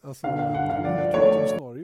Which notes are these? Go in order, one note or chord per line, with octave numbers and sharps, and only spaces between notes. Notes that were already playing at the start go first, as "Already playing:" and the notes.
D3 F5
F5
G2 F#5
F5
F3 D5
A3 C#5